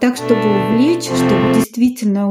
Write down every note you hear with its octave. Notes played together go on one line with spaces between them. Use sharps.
B2 A3 D4
C3 F3 A3 C4